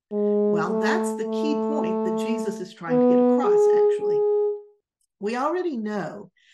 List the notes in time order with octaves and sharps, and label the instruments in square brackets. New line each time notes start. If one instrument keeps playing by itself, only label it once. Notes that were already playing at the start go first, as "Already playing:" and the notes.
[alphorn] G#3
A3
A3
B3
G#4
G#4